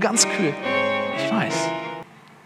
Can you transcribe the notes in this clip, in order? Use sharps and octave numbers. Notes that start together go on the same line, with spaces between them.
G3 D#4 F4
G#2 C4 C#5
C#3 E4
E3 F4 A#4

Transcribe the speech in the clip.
ganz kühl, ich weiß.